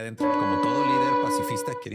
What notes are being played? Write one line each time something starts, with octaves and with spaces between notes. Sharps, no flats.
D4 B4 C#5